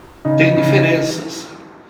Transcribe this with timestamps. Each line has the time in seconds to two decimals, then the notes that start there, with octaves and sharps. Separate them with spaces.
0.25 C#3 D#4
0.41 E3
0.57 C#3